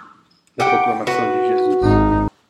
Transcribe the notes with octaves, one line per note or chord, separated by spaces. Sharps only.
G4 F#5 G5
F#4 B4
G#1 D#4